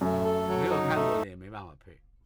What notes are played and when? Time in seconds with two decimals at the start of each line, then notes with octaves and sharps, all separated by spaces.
0.01 F#2 A3
0.25 A4
0.47 F#3
0.70 D#4
0.94 A3